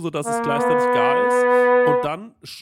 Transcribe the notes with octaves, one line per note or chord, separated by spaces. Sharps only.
A#3
B3